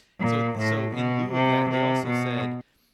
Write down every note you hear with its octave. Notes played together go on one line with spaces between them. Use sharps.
A#2
A2
B2
C3
C3
B2